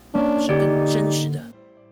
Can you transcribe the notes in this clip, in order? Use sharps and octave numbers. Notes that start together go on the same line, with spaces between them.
A#3 C#4 D4
D3 D#4 G4 D5 D7